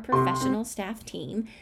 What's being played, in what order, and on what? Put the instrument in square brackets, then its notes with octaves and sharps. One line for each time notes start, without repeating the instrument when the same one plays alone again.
[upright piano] C3 C6
C4